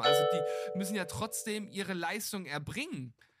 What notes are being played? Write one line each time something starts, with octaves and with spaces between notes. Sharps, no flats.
A4 B4 D5 F#5 E6